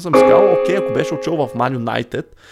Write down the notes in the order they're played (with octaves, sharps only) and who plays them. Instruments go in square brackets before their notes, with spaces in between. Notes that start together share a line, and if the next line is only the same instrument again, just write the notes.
[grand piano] C4 G#4 C#6 D6